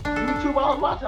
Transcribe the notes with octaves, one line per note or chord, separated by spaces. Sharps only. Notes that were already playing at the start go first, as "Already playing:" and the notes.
D4
A4
D4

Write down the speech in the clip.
YouTube I was watching.